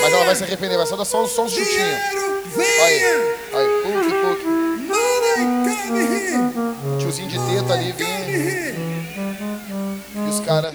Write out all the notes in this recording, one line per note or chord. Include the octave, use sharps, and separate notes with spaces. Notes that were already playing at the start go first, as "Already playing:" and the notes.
Already playing: B4
A#4
B4
A#4
A#4
G#4
G4
A#4
A#4
G#4
G4
E4
G4
E4
G4
A#4
B4
A#4
B3
A#3
B3
A#3
C#3
B2
C#3
E3
G3
G#3
G3
G#3
D#3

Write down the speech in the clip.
Mas ela vai se arrepender. Vai só dar só, só um chutinho. Dinheiro, Aí. venha! Aí. Puc, puc. Money come here! O tiozinho de teta ali vinha. here! E os caras.